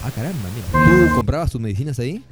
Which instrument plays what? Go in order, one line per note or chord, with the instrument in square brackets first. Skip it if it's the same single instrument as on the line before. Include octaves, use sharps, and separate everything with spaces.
[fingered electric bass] D#2 [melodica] C5